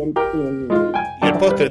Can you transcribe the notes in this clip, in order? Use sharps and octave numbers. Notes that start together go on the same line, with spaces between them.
G4 A#4 G5
G#3 F4
G5 G#5
D3 F#3 D4 G5 A5
G3 B4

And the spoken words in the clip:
el, el Y el café. postre